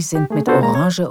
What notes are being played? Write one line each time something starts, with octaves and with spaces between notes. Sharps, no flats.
G4
A3 G#4
B3 D4 F4 F#4 A4 C5
G#3 A#3 A#5
C#5 G#6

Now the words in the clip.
sind mit Orange